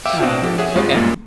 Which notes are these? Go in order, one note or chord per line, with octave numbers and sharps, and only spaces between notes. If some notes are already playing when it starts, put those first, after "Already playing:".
E5 F5 G5 D6 E6
B2 C4 D4
F3 G4 A4
G#4 C#5 E5 F#5 D#6
G2 G3 G#3 C4 F4
F#2 A#2 G3 A#3